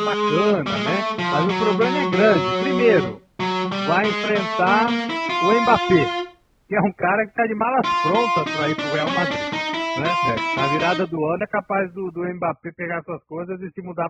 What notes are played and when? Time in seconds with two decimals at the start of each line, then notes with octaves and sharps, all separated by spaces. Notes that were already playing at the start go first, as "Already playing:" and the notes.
Already playing: G#3
0.67 G3
0.76 G#3
0.87 A3
1.19 F3
1.50 F#3
1.82 F#3
2.13 F#3
3.40 F#3
3.72 G3
4.04 G#3
4.36 A3
4.67 A#3
4.88 A#3
5.10 E4
5.30 F4
7.84 F4
8.15 F4
8.47 D#4
8.79 D4
9.07 C4
9.11 C#4
9.31 D4
9.53 D#4
9.74 E4
10.05 F4
10.37 E4
10.58 F4
10.80 D#4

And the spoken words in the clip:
bacana, né? Mas o problema é grande. Primeiro, vai enfrentar o Mbappé, que é um cara que está de malas prontas para ir para o Real Madrid. Né? É. Na virada do ano é capaz do, do Mbappé pegar suas coisas e se mudar